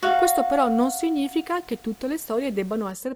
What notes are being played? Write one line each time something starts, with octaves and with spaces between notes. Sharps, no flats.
F#4 F5